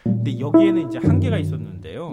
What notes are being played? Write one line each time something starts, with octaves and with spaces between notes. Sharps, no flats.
A#2 G3
E4
G2 D#3 F#3